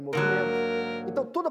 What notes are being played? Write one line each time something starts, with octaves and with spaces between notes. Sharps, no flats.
G#2 D3 F#3 A#3 A#4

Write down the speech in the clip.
movimento. Então toda